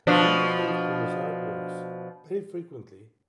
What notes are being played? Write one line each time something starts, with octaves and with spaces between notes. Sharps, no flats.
B2 F3 D4